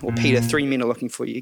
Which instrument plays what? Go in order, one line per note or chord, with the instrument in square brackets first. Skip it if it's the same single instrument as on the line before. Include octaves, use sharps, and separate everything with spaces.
[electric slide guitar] A#2